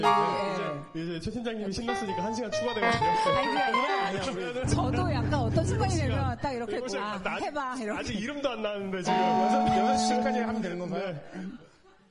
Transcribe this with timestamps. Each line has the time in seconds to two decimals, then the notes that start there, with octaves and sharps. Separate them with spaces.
0.03 G#4 F5 A#5 C#6 D6
1.88 G4
2.08 A4
2.52 D#5
2.67 A#5
2.81 A#3
3.01 A4
3.26 C#5
3.43 A#5
3.56 G5
3.74 C6
3.88 G4
4.64 F#1 B2 G#3 D4
9.07 A3 F#5 A#5